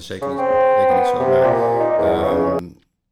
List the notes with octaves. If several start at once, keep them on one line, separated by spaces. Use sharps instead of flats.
C#3
C4
B3
C3
A#2
D#4
E2
C#3